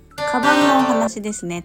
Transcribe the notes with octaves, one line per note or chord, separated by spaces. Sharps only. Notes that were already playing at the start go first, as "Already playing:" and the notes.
D4
C4 D#4 G4
A3
G3